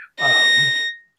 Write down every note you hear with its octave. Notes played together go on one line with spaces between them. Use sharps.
A#6